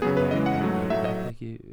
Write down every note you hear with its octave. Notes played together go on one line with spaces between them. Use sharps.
C#3 F#3 B3 G#4
B4
C#3 E3 G#3 D#5
F#5
G#2 F#3 A3
A2 F#3 A3 E5
D#5